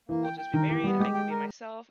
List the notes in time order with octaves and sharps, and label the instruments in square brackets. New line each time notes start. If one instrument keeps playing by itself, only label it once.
[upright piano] E3 [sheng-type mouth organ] A#3
[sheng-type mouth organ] G5
G5
[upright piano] D#3 [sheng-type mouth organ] A#4
[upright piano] E3 [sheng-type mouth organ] G4
[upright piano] G3 [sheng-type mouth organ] B3
[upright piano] G#3 [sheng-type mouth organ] G4
[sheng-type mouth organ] G5
A#4